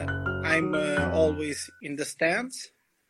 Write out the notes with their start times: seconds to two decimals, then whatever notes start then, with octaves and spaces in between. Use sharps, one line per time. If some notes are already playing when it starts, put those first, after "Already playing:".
Already playing: F#1
0.08 F#6
0.26 F#3 F6
0.50 D#6
0.62 F#3
0.73 F6
0.97 F2 F#6